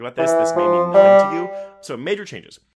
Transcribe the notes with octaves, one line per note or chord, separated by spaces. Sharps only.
E3
F3
G3